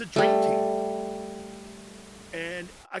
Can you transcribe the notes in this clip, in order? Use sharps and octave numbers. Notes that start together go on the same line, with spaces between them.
G3 A3